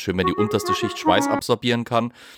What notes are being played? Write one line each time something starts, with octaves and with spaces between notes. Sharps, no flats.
F#4
G#4
F4
F#4
F4
D#4
C#4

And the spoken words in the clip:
schön, wenn die unterste Schicht Schweiß absorbieren kann,